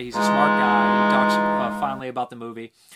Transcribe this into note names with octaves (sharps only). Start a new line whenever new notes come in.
E3 G#3 D#4 F4